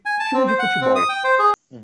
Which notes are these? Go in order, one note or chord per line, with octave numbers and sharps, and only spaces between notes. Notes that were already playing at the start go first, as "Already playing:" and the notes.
G#5
A5
C4
C5
F#5
C4
D#6
G5
C5
G#4